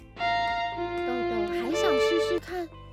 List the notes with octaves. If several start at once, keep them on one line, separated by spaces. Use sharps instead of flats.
F5 A#5
F4
A4 D5